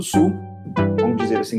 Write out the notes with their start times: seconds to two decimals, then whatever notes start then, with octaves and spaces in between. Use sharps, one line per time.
0.14 G2 F#3 G5
0.76 G2 E3 G3 B4
0.98 A4
1.20 G4
1.35 G4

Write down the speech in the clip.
Sul, vamos dizer assim,